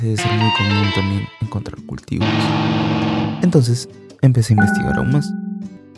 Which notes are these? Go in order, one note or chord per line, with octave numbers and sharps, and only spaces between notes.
F3
A#5
C5
A4
E4
A2 D#3
F#3 G#3 G5 F#6